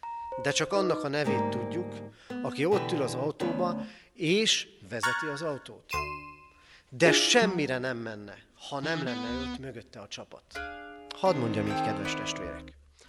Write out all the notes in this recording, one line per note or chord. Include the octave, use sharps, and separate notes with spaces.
A#5
C5
D#4 B4 D#5 D6
D2 G#2 G3 A#3
B3
B2 D3 E3 G4 B4
D2 B3 C#4 B4
A#5 C#6 F6 F#6 G#6 A6
D2 C6 D#7 E7
D4 E4 F4 G#4
F#3
E3
B3
D4 G#4 F5
D#3 C4 D4
G#4 A4 G5
B3 E4 D5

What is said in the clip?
De csak annak a nevét tudjuk, aki ott ül az autóba, és vezeti az autót. De semmire nem menne, ha nem lenne ott mögötte a csapat. Hadd mondjam így, kedves testvérek.